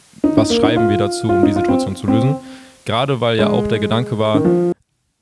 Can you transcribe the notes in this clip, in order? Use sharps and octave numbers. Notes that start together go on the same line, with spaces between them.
D#4
D#4
A#3
D#4
F4
F4
D#4
F4
C4
C4
G#3
D#3
F3